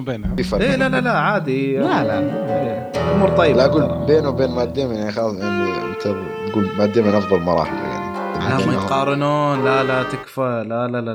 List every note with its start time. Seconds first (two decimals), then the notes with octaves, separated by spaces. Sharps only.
0.24 F#3
0.53 D#3 G3
1.82 F2 C3 D#3 D4 D5 A5
1.99 C#4
2.12 F#3 A#3 D4
2.28 D#4 G4 A4
2.47 F2 B3 C5 C#5
2.63 F#2
2.94 E2 B2 F#3 D5
5.41 F4
5.78 A4
6.21 A4
7.02 D#5
7.65 G3 D4 E4 F4
8.14 C#3 C4 B4
9.55 G1 D4 D#4 G4 G#4 C5 A#5